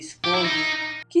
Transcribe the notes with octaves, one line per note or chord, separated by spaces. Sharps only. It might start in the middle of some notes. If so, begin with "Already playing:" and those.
G4
E4
D#4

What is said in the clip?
sfoghi? Chi